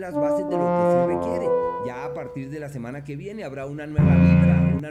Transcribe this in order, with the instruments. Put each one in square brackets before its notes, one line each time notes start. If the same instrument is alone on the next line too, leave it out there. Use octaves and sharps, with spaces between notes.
[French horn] D4
F3
F2
B4
[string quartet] F2 [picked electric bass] D3 F3 G3